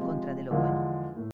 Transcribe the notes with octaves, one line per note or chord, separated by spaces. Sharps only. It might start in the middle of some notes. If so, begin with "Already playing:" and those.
Already playing: C3 F3 G#3
E2 D3 F3 G#3
A2